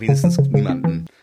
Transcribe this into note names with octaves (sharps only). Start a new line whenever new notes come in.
C#3
F3
C#3
C#3
C4
E3